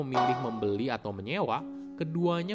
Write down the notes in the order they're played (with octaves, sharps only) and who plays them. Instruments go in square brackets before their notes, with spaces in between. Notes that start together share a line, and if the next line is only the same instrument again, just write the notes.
[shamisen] E3 F#3 F#4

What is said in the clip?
memilih membeli atau menyewa, keduanya